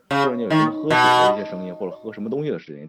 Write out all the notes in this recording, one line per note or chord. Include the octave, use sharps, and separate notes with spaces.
C#3
D#3
B2